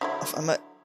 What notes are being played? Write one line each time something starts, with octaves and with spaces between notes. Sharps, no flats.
D3 F#3 E4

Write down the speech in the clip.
Auf einmal